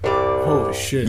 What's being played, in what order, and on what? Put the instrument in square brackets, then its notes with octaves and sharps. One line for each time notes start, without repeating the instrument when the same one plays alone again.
[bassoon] C2 [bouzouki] D3 G3 D5